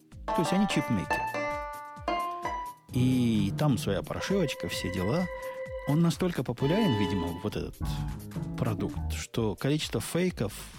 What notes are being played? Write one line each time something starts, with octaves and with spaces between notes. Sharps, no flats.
A3
G3
D4
A5
D4
F4
B5
F1 B1 G2 C#3 E3 G#3
D3 D#3 F3 A3 A#3
C5 B5
C#3 A5 B5
G#1 D2 G2
G#2
C#3 E3
D4
D#2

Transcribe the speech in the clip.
То есть они чипмейкер. И там своя прошивочка, все дела. Он настолько популярен, видимо, вот этот продукт, что количество фейков